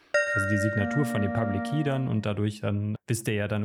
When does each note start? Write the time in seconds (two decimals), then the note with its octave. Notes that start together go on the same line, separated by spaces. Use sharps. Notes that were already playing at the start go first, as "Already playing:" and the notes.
0.14 D5 F6 A#6
0.78 A#3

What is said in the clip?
quasi die Signatur von dem Public Key dann und dadurch dann wisst ihr ja dann,